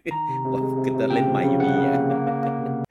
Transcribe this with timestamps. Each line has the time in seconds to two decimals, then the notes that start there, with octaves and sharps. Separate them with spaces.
0.11 D#3 A#5
0.29 C3
0.45 C3
0.61 G#3
0.78 C3
0.94 C3
1.10 C#3 G5
1.27 F3
1.44 C#3
1.60 C#3 F#5
1.77 C#3
1.94 A#3
2.10 A#3
2.27 A#3
2.43 A#3
2.59 C3